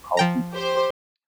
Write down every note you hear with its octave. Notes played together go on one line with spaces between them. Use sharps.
F3 G5 A#5
G4 C5 C6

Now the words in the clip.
kaufen